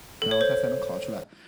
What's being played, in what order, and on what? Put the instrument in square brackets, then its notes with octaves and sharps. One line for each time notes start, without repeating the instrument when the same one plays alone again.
[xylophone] A4
C#5
C5